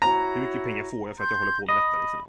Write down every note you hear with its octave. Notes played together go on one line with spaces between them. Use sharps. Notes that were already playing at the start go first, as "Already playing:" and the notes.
E4 F#4 C#5 A#5
C6 G6
D#5 B5